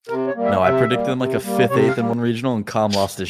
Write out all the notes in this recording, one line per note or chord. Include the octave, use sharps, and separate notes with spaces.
C3 A#4
C#5
G3 A#3
E5
C3 E5
G3 A#3
C3
G3 A#3
C3 C#5
F5
G3 A#3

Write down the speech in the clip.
No, I predicted them like a fifth, eighth in one regional, and Com lost his